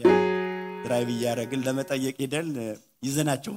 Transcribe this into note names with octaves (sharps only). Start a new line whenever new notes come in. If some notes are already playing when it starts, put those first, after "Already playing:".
F#3 G#4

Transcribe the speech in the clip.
ያው drive እያደረግን ለመጠየቅ ሄደን ይዘናቸው